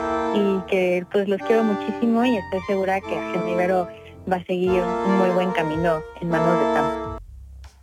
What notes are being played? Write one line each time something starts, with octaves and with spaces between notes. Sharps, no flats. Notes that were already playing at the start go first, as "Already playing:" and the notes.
Already playing: A#3 E4 A4 G5
D4 G4 G5
A#5
D6
C6
A3 E4 A4 D6
A#3 F4 A4 F5
E5
D5
C5
A#4
A#3 E4 A4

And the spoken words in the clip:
Y que pues los quiero muchísimo y estoy segura que Agenda Ibero va a seguir un muy buen camino en manos de Sam.